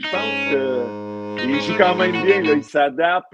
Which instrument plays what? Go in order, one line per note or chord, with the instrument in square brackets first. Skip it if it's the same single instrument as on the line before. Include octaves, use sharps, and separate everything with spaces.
[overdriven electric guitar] D#4
[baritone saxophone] G#2 [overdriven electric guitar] C#4
[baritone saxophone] G#2
[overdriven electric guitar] D#4
C#4
A3
F#3
[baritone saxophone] A2 [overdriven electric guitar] A3
[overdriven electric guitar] F#4
[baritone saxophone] G#2
[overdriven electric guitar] F#4
[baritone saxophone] A2
[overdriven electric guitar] F#4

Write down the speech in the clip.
je pense que il joue quand même bien, là, il s'adapte.